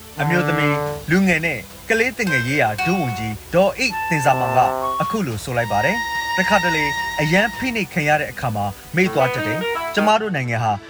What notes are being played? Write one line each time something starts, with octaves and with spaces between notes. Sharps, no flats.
D3
C5
F#4
A5
C3
C#6
A#5 A#6
A2
B3
D#4
A#4
E4
D#3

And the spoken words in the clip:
အမျိုးသမီးလူငယ်နဲ့ကလေးတင်ငယ်ရေးရာဒုဝန်ကြီးဒေါ်အိတ်တင်စာမောင်ကအခုလိုဆိုလိုက်ပါတယ်။တခါတလေအရန်ဖိနှိပ်ခံရတဲ့အခါမှာမေ့သွားတတ်တယ်။ကျမတို့နိုင်ငံဟာ